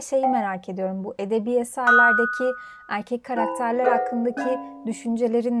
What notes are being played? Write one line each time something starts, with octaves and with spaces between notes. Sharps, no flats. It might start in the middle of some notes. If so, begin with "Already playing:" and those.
G5
D#6 F#6
E4 C5 G5 G#5 B5
G#4 A4 B4 C5 E5 F#5
C#4 D5 F5 B5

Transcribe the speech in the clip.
şeyi merak ediyorum. Bu edebi eserlerdeki erkek karakterler hakkındaki düşüncelerin